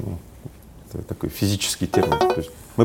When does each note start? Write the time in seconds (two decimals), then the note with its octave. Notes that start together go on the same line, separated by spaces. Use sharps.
1.94 F#4
2.03 B4
2.12 A#4
2.21 F#4
2.30 B4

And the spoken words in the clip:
ну, это такой физический термин. То есть мы